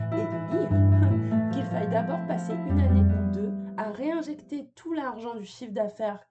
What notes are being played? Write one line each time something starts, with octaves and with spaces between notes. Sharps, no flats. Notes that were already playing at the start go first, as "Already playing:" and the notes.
Already playing: A2 E3
E4
E3
E3
G2 E3
E3
A2 E4
A3
F3
F3
C4
E4
F3
E4
F2 G3
G3
B3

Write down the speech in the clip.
et de lire qu'il faille d'abord passer une année ou deux à réinjecter tout l'argent du chiffre d'affaires